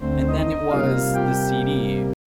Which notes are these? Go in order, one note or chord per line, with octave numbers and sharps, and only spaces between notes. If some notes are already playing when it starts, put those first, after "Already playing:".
Already playing: D2 D3 A3 C4 C5
D#4 D#5
C3 G3 A#3 F4 F5
G4 G5